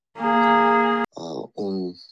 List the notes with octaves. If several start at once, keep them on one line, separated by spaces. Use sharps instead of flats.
A#3 G#4